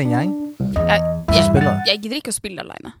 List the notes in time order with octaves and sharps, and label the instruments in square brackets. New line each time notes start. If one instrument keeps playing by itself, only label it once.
[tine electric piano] D4
C2
[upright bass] E2 [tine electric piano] D#5
[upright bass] E2 G2 [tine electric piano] E4 E5
[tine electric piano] F#5 A6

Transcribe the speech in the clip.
en gjeng, Jeg, jeg, jeg gidder ikke å spille aleine.